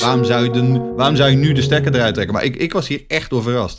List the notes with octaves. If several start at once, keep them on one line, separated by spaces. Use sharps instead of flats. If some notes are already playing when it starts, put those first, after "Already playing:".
Already playing: F#4 A#4
A#3
A#3
A#3
A#3
A#1
C#3
E2
C#3
E2
E2
E2